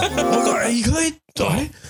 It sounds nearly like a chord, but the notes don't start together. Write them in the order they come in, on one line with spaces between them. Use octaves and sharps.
C4 A#3 F4 G4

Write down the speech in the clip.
だから意外と、あれ？